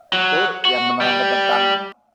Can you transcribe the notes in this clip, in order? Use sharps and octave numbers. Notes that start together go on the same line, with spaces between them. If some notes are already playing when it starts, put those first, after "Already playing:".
F#3
F#4
G3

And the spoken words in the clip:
itu yang menerangkan tentang